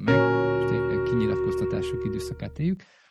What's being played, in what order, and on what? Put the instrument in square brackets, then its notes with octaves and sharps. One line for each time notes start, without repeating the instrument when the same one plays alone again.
[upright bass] D1 D3 [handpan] A#2 C#4 [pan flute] F#4 [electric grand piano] A#4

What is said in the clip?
meg, most kinyilatkoztatások időszakát éljük,